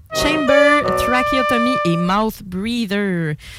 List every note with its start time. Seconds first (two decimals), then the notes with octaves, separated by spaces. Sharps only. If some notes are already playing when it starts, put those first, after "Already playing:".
0.12 C3 D#3 F#3 D#5
0.48 D5
0.83 B2 F#3 D5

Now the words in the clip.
Chamber, Tracheotomy et Mouth Breather.